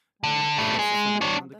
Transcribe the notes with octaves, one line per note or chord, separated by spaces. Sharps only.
D3
G3 A3
G#3 G#4
D4 C#5